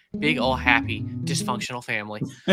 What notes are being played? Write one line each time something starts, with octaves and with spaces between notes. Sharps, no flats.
G#3
B3
D#2
C#4
G#2
B2
E3
G#3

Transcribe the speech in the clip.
big, all happy, dysfunctional family.